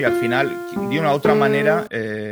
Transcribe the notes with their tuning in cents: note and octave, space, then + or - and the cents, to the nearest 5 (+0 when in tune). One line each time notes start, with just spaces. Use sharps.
F4 -5
G3 +25
G#3 +45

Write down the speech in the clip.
Y al final, de una u otra manera,